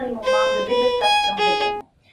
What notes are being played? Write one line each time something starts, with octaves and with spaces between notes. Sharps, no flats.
C5
B4
G#5
G#4